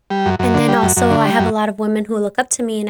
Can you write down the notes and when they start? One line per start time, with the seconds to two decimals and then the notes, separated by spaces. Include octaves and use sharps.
0.10 G3
0.26 F#2
0.39 F#2
0.54 D3
0.68 G3
0.83 F#2
0.97 F#2
1.11 D3
1.25 G3
1.39 F#2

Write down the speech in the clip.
and then also, I have a lot of women who look up to me, and